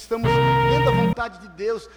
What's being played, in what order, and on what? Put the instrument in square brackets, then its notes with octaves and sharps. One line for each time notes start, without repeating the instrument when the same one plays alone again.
[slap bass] C2 C3 D#3 A#3 [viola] A#4
[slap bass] F3 G#3